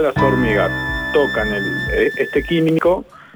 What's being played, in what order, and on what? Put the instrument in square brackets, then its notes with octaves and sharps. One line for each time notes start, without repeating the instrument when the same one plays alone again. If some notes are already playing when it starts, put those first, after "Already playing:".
[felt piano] C2 D#4 B5 [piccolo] A6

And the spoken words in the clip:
las hormigas tocan e, este químico,